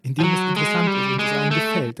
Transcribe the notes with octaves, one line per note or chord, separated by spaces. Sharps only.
F3
F#3
G#3
G3
G#3
A3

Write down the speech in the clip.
Indem es interessant ist und es einem gefällt.